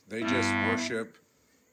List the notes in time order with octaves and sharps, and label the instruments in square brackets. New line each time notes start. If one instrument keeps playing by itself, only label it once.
[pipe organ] G2 G3 [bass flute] B3 [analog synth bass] E4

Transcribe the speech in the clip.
They just worship,